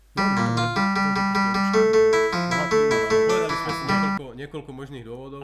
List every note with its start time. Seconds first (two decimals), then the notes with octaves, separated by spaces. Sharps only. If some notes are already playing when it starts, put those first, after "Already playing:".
0.18 G3
0.37 A#2
0.57 F4
0.76 G3
0.96 G3
1.16 G3
1.35 G3
1.54 G3
1.74 A3
1.93 A3
2.13 E4
2.33 F3
2.51 E4
2.71 A3
2.91 E4
3.10 A3
3.30 D4
3.49 E3
3.69 E3
3.89 G3